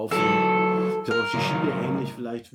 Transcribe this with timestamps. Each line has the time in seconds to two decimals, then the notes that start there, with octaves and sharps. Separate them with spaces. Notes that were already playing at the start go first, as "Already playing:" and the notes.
0.11 E3 F#3 A4
1.11 A#4
1.34 A2 C#3 F#3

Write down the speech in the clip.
auf so einer, ich sag mal, auf die Schiene ähnlich vielleicht